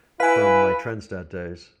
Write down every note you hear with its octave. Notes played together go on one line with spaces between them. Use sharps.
E4 B4 F5 G#5